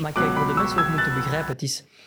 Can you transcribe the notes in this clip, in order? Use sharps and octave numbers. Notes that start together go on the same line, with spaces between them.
C#2 B2 F#3 D6 F#6
B5 D6
C#6 E6
E6 G#6
F#6 A6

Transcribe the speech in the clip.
Maar kijk, wat de mensen ook moeten begrijpen, het is...